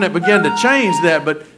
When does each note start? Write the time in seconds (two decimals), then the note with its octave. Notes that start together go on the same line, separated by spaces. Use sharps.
0.22 F#5
0.33 F6
0.43 A#5